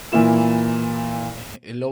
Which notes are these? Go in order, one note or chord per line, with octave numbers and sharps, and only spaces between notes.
A#2 E3 A#3 E4 E7